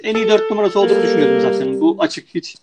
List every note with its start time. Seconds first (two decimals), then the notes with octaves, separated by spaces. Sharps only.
0.15 A4
0.82 G3 A#3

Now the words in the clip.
En iyi 4 numarası olduğunu düşünüyordum zaten. Bu açık hiç.